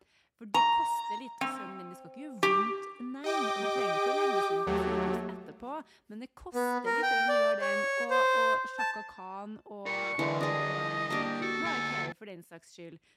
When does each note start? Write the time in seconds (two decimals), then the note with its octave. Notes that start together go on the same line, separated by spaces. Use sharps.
0.54 A#5
1.41 C4
2.43 G4
3.24 G4 D#5 G5 D6
4.67 D#2 F#3 A3
6.54 B3
6.86 A#4
7.03 G5
7.29 D5
7.61 C#5
8.10 C5
8.79 A5
9.86 A#4 D5 C#6
10.19 D3 E3 G#3 E4 A#4
10.41 D4 G#4 D#5
11.10 A#3 D4 G4
11.42 F#4 A4
11.64 D2 G#5